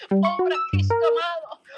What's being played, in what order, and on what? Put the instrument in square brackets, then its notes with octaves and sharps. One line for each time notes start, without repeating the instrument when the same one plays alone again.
[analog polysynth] G3
C#6
F#4
E6
G2
A#4